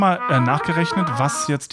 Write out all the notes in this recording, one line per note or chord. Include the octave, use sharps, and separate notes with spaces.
B3
D#4
E4
G4
A#4
A#4
A#4
E4
D#4
B3
C#4
A#3
D#4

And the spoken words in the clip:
mal äh, nachgerechnet, was jetzt